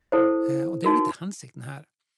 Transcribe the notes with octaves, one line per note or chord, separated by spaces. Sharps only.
E4 A4 C5
D#4 F#4 A#4